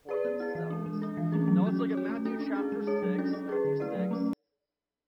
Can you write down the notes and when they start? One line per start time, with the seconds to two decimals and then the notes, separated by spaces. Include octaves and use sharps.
0.09 G#4 B4 D5
0.25 B3
0.40 E4 G#4
0.55 E3
0.70 G#3 D4
0.86 G#3
1.02 D4 A4
1.17 E3
1.32 A3 C#4 G#4
1.48 F#3
1.63 C#4 F#4
1.79 C#4
1.94 F#4 C#5
2.09 A3
2.25 D4 F#4 A4
2.41 C#4
2.56 E4 G#4
2.72 G#3
2.87 D4 G#4 C#5
3.02 F#3
3.18 C#4 F#4 A4
3.33 C#4
3.49 G#4 B4
3.64 D3
3.80 A3 E4 B4 D5
3.95 F#3
4.11 A3 C#4